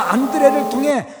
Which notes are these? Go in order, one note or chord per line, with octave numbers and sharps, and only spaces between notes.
G#3 A3 C4 D4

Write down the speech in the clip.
안드레를 통해